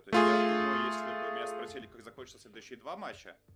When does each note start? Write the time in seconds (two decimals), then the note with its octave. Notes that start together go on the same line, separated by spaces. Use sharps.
0.13 A3 F4 G#4